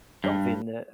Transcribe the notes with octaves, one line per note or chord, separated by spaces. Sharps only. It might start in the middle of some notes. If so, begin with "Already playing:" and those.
G2